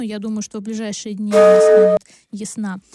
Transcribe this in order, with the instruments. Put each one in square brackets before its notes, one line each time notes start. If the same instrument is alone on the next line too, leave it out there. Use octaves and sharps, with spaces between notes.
[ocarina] A4 [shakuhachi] D#5